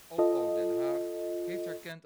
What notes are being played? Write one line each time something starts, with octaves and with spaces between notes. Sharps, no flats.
F4 A4 D#5